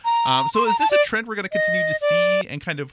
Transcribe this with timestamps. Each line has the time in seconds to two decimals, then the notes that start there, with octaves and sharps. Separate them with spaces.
0.05 A#5
0.54 C6
0.66 A#5
0.79 A5
0.91 D5
1.52 D#5
2.01 D5